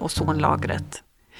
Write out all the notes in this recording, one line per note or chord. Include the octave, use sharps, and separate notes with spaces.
F#2 D3